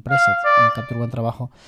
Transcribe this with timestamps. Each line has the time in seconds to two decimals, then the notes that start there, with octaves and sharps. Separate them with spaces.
0.11 F5
0.45 D5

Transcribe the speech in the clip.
presets, en Capture One trabajo